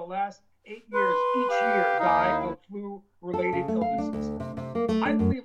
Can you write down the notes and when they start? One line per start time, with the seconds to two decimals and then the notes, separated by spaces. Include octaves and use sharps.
0.94 B4 C6
1.50 G4 F5
1.99 D#2 D#4 E4
3.33 A4
3.52 C#3
3.68 A3
3.81 F5
3.98 D4
4.13 D2
4.40 C3
4.57 C3
4.75 A#3
4.88 A3
5.05 D4
5.19 F#2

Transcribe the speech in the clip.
last eight years each year die of flu-related illnesses. I believe